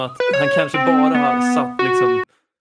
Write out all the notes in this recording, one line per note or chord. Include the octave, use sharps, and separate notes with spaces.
B4
C#5
C4
B3
F#4